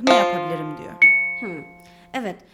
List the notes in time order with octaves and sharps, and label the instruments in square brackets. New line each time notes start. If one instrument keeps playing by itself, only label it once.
[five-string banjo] F3 F4
[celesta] C#7